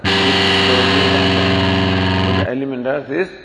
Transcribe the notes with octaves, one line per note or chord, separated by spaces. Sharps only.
F#2 G4